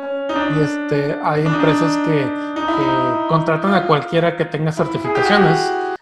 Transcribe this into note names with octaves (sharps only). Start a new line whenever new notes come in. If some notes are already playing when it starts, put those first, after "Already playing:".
Already playing: C#4
D#4
D4
D4
D#4
D4
D#4
E4
D#4
F4
E4
G#4
G4
F#4
G4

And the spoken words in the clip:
este, hay empresas que, que contratan a cualquiera que tenga certificaciones,